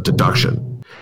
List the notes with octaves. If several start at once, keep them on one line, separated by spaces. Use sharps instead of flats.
D3
A2
B2